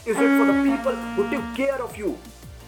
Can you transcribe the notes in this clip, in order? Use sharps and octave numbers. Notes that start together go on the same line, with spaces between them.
C#4
A#3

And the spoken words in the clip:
Is it for the people who take care of you